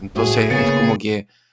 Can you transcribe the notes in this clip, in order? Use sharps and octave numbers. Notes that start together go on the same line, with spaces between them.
A2 F#4 G#4
C#3 A#3 B3 G#4 A6 C#7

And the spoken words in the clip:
Entonces es como que